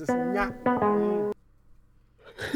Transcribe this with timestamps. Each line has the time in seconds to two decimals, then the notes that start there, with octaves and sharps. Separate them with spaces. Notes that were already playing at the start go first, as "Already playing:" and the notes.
0.09 B3
0.66 B3
0.82 G#3